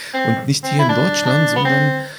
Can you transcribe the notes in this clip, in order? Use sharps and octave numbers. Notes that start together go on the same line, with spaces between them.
C4
C4
E4
D4
D4
B3
C4